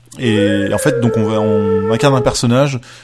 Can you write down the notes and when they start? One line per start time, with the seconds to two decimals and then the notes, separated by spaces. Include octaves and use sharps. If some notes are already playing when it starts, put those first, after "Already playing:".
0.21 G4
0.26 G#4
0.36 B4
0.47 C#5
0.59 C#5
0.70 C#5
0.80 C5
0.92 A#4
1.02 A4
1.98 A4
2.02 G#4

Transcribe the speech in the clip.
Et en fait donc on va on incarne un personnage